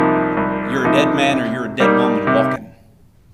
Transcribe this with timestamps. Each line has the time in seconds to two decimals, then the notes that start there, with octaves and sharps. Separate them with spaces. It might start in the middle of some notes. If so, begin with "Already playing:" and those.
Already playing: C2 C3 F3 A#3 D#4
0.37 C2
0.84 C3 F3 A#3 D#4
1.32 C3
1.80 G3 A#3 D#4
2.27 C3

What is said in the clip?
You're a dead man or you're a dead woman walking.